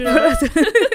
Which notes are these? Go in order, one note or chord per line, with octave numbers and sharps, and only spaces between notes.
E5